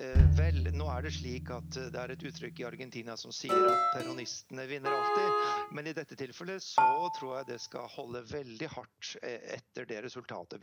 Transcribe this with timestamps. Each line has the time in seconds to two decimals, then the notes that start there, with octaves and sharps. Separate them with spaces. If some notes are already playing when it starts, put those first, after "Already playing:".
0.15 E2 D3
3.49 G3 F#4 D5 E6
3.68 E5 F5
4.00 E4
4.85 F4 G#4
6.78 A5